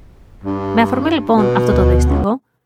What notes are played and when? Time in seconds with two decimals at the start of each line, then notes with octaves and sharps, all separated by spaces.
0.43 G2
1.37 B2
1.72 D2
2.07 C#2 B3 C#4